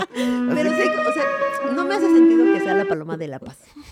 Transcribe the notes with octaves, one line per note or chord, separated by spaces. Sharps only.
B3
D#5
C#5
C#4
E4
G4